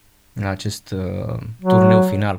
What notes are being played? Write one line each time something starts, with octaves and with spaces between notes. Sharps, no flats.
F#3